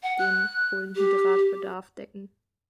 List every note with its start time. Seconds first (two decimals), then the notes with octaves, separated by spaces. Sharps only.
0.03 F#5
0.19 F#6
0.96 G4